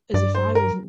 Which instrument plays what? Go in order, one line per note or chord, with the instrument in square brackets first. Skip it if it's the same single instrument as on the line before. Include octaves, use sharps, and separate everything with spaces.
[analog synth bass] G2 [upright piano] D5
[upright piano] C5
A#4